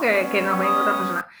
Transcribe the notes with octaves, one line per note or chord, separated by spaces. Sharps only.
B3 C#4
D#6